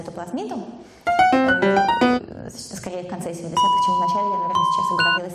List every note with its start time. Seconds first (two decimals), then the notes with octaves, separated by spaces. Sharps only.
1.07 F5
1.19 F#5
1.32 C4
1.48 F#6
1.62 G3
1.76 G5
1.88 A#5
2.01 B3
3.57 B5
4.55 C6
4.99 F#6 F7